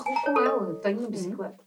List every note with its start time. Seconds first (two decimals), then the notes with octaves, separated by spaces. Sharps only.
0.06 G#5
0.16 A#5
0.26 C#5
0.36 A4
0.46 D#5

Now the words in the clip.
rua com ela. Tenho uma bicicleta.